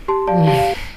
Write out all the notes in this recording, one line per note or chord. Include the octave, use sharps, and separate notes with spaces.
G4 A5 C6
D5 F5 A5
G4 F5 A5
F5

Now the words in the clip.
Hm.